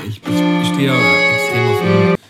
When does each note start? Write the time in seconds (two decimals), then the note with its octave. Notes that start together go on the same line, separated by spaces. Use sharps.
0.25 F3 D4
0.91 G#4 C#5
1.48 F#4 G#4
1.81 F3 G3